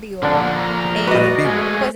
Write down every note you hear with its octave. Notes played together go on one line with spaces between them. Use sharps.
A#2 D3 F3 D4
A#5
F#4 B4 D5 D#5
G#3 A3 G#5